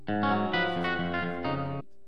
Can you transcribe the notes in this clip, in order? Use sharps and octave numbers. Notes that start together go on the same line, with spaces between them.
G#2
C#4
F#3
F3 B4
F2
F#4
F2
F4
F2
C#3 D#4